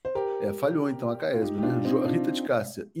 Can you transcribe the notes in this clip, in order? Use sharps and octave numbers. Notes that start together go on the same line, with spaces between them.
C5
G4 A#4
F4
D#4 G4
G4
D4 F4
C4 D#4
D4 F4